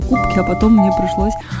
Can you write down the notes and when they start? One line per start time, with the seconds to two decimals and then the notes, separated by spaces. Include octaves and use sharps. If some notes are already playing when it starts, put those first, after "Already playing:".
0.12 F5 D6 C7
0.77 E5 G#5 A5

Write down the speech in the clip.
кубки, а потом мне пришлось